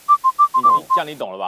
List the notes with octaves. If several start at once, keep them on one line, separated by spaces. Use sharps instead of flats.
D6
C6
D6
C6
D6
C6
C6